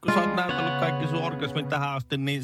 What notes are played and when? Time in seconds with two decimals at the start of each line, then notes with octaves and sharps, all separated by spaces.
0.08 G3 G#3 D4 F4
0.49 C#3 B3 C#5 F#5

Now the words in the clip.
kun sä oot näytellyt kaikki sun orgasmin tähän asti, niin